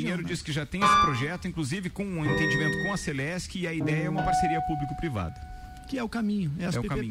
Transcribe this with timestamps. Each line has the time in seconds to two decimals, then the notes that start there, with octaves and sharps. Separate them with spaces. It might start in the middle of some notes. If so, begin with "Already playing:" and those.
0.82 G#3 F#4 G#4 D6
2.26 D#3 G3 B4 A#6
3.80 D#3
4.18 F#5